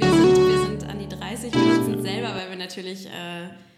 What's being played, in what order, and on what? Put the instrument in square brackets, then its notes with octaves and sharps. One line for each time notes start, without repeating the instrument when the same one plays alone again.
[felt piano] D2 D3 F#3 [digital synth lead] F#4
[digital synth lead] E4
F#4
[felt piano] B2 A3 D4 G4 [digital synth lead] E4